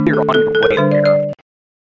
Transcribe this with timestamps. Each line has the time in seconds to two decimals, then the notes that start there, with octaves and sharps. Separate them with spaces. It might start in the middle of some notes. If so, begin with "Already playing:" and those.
Already playing: D#3 A3 D4
0.13 A4
0.34 A4
0.55 A4
0.63 A#4
0.77 D3 G3 D4 C5
0.91 D5
1.05 D5